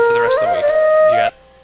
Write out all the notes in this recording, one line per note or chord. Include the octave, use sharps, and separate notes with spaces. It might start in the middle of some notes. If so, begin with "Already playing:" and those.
Already playing: A#4
C5
D#5
F5
D#5
D5
D#5
F5